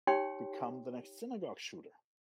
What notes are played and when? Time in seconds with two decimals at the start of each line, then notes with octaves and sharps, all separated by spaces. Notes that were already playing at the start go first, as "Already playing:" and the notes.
0.07 D#4 G4 C#5 G5 C6